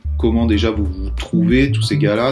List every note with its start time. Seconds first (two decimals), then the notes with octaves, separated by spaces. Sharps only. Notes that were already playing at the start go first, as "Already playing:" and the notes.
0.05 D2
0.26 D2
0.41 E2
0.75 D#2
0.98 A#1
1.33 F3
1.51 A1
1.69 A2
1.93 D3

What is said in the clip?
comment déjà vous vous trouvez tous ces gars-là?